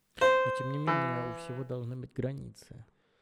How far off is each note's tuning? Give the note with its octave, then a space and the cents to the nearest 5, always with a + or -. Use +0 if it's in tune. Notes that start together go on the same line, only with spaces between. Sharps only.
C5 -10
E3 +25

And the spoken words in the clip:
Но тем не менее, у всего должны быть границы.